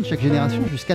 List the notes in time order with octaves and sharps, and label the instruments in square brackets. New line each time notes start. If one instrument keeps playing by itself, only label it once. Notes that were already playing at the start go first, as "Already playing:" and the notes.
Already playing: [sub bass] A2 [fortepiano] B3
[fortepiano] A#3